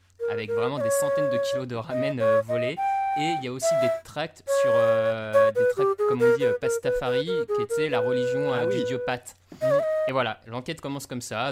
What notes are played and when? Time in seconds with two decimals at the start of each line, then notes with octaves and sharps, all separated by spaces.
0.20 A#4
0.48 A#4
0.77 D#5
0.81 C#5
1.91 D#5
2.20 C#5
2.49 D#5
2.77 G5
3.62 E5
4.48 C#5
5.34 C#5
5.56 B4
5.77 G4
5.99 G#4
6.20 A#4
6.40 B4
6.62 A#4
6.84 B4
7.05 B4
7.27 A#4
7.48 G#4
7.70 A#4
7.91 B4
9.62 D#5
9.71 C#5
9.79 E5
9.83 D#5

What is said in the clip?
avec vraiment des centaines de kilos de ramen volés. Et il y a aussi des tracts sur des tracts, comme on dit, pastafari, qui est la religion ah du dieu Pat. Mm. Et voilà, l'enquête commence comme ça.